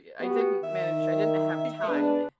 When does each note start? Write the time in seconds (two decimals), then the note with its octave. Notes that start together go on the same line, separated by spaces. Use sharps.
0.21 B3 F#4 G4
0.64 D#3 E5
1.87 G#3 B3 D4 B4